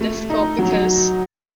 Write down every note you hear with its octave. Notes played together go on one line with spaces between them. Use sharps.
A3
D#4
F#3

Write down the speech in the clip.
difficult because